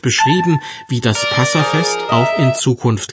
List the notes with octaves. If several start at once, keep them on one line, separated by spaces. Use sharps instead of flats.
A5
A#4 D5
F3 D#4 G#4
D#5 E5